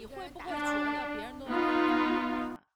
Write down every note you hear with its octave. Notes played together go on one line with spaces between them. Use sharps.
D4
B3 D#4 F4